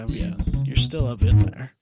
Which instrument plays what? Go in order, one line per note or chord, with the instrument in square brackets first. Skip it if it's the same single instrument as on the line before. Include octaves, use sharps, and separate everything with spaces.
[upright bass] D#3
F3
F3
D#3
C#3
B2
A#2
F#2
G#2
F#2